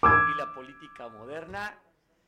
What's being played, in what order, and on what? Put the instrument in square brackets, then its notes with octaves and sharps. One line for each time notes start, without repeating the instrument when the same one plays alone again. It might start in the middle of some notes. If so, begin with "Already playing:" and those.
[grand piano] D6 E6 G#6